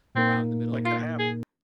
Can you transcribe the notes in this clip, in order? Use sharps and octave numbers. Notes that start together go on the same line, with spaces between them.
A#2 A#3 C4 D#4 A#4
F4
G#4